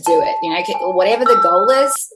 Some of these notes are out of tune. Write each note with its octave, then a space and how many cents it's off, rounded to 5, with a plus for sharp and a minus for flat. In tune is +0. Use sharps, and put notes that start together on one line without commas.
A5 -10
G#5 -10
E6 +25